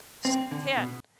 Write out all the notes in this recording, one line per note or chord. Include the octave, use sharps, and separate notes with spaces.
C4
D3
B2